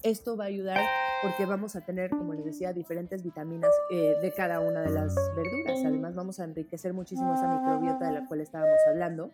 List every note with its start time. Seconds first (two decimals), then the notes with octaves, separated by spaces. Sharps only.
0.76 C5 G5 A#5
2.12 D4
3.63 D5
4.85 F#2
5.17 C#5
5.45 C#7
5.68 C4
7.13 C4
8.61 D#5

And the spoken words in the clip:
Esto va a ayudar porque vamos a tener, como les decía, diferentes vitaminas eh, de cada una de las verduras. Además, vamos a enriquecer muchísimo esa microbiota de la cual estábamos hablando.